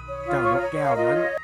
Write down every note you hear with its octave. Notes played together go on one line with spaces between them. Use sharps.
C#5
F4
C#5 C#6
C#5 A#5
A#4
F5
F4 D#5
C#5